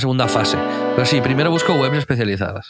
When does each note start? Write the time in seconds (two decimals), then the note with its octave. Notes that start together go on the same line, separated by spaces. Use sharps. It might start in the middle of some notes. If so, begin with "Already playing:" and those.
0.23 B2 A3 D4 G4
0.55 B3
1.17 G#3 F4
1.56 D3 B4 D#5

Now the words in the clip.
segunda fase. Pero sí, primero busco webs especializadas.